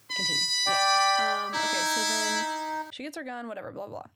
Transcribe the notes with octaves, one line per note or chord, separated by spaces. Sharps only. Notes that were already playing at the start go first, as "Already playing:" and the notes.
B5
D5 G5
D#4 E4